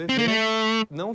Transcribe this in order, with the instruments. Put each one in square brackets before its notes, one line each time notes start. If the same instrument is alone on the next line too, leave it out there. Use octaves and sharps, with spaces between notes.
[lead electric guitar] C4
A#3
A3